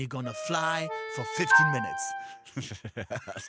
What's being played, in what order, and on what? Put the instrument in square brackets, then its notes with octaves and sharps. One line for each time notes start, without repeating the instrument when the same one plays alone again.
[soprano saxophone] D#5
A4
[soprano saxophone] G5 [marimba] A#5 C6 G6